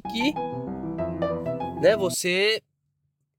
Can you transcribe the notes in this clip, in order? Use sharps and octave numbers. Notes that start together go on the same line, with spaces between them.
C2 G#5
E3 A5
B3 G#5
C3
C2
E3
F2 E5
E3
D5
B3
C3 E5
F2 G#5
E3 G#5
B2 E5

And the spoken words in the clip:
que né, você